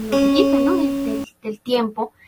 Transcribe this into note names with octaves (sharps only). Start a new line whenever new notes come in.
C#4